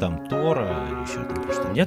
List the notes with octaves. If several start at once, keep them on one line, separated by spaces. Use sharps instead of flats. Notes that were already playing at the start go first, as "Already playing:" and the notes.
Already playing: C#4
C#3
F#3 D#5
B2
B2
B2
C#4
B2
C#4 C#5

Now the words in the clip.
там Тора, еще там про что. Мне